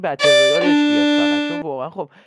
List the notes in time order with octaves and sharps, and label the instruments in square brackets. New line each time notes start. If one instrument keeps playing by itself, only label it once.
[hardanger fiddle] D5
D4